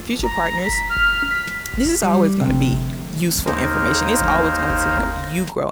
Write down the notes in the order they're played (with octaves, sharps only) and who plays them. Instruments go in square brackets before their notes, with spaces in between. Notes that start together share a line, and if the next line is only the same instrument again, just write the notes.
[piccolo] A#5
B6
F6
B6
[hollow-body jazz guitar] G3
C3
[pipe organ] D#2 A#3 D#4 A#4 C5